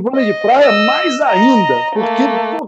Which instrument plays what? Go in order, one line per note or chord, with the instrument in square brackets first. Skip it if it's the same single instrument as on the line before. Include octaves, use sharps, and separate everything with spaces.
[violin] D#5
D#5 E6
D#5 A#5
A3 A#3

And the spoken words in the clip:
vôlei de praia, mais ainda, porque, pô,